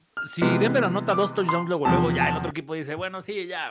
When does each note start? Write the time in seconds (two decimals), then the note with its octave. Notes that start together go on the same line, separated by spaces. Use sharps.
0.17 F6
0.42 C3 E3 G#3 B3
1.13 D6
1.49 C6
1.85 E2 C3 F3 A5
2.21 A5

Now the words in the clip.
si Denver anota dos touchdowns luego, luego ya el otro equipo dice, bueno, sí, ya,